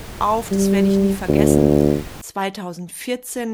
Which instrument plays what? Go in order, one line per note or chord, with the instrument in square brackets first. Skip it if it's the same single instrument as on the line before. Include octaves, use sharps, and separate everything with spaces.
[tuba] G3
D2